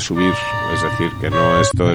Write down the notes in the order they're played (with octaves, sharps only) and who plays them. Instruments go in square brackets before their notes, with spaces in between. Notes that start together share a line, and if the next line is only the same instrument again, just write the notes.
[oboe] D5 [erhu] A#5
[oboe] G4 [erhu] C#5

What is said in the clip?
subir, es decir, que no esto